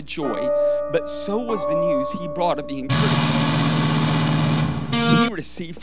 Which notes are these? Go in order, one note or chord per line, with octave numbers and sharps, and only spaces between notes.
D4 D#5
D4 C#6
D#2 C#3
A#3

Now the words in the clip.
joy, but so was the news he brought of the encouragement he received